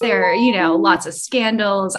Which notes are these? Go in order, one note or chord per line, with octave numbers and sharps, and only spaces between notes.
A#4
A#5
E4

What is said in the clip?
There, you know, lots of scandals.